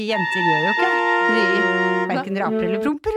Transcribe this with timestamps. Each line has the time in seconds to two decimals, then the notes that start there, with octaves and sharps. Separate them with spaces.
0.13 A5 A#5
0.78 F4 A#4
1.22 F#3
2.43 A3